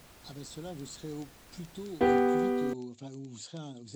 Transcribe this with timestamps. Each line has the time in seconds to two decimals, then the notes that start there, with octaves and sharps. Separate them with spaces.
2.01 B3 G4